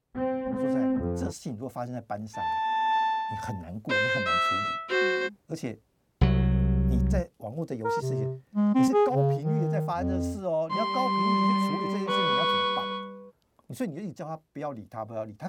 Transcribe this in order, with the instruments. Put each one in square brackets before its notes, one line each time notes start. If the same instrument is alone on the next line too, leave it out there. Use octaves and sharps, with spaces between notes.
[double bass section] C4
C4
F2
[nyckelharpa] A5
[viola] C5
E5
F#4 C5
[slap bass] C2 F#3
[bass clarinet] A#4
C3
G#3
C4
G#4
C#3
D#3
F2
[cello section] G3 [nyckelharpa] C6
[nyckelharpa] B4 C#6